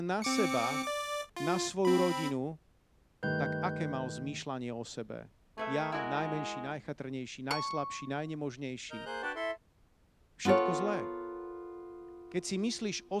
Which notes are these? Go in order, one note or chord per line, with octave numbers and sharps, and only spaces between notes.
C4 D6 C#7
D5 D6
F4
C4 B5
G2 D#3 A3 B4 G6
A3 G#4 B4 E5
G#3 E4 F#4 A#4
C#6
A#4 D#5 F6 G6
A#3 G#4 C5 F#6 G6
D4 F#4 B4 D5 G5 A5
E4 A4 E5 C6
B3 F4 A4 A#4 C#5